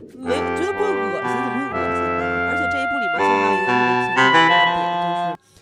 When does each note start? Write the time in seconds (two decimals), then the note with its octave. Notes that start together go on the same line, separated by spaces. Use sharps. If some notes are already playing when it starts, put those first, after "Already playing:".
0.25 F2 G4
0.74 G2
1.23 B2
1.72 F2 E5
2.21 F5
3.19 G2 A5
3.68 B2
4.16 C3 B5
4.33 E3
4.49 F3
4.66 F3